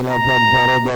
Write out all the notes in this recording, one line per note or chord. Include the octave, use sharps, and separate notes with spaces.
A#5